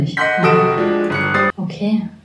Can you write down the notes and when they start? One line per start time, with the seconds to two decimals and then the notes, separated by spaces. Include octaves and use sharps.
0.17 D#5 F#5 C6 F#6 G6 B6
0.42 F1 F#4 A4 D#6 D7 E7
0.77 F3 G#3 D4
1.10 G1 F#6 C#7
1.34 G3 C5 D#6 A6 C7